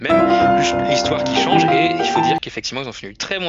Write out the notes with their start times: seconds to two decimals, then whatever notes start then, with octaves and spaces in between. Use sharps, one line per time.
0.09 C2 E4 E5
0.19 F4 F5
0.24 C2
0.30 F4 F5
0.40 C2 F4 F5
0.57 G3
0.72 C2
0.88 G3
1.04 C2
1.20 C3
1.36 A#3 G4 G5
1.52 E3 G4 G5
1.67 E3 F4 F5
1.83 E2
1.99 A#3 G4 G5
2.15 E3 A5
2.23 G5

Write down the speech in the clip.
même. Juste l'histoire qui change et il faut dire qu'effectivement ils ont fait du très bon